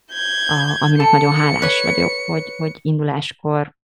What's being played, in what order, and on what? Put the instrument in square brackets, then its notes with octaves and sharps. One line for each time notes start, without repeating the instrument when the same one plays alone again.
[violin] G6 G#6
[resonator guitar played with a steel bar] A4 [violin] C#7
[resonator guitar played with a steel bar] B4 C#5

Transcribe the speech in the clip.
a, aminek nagyon hálás vagyok, hogy, hogy induláskor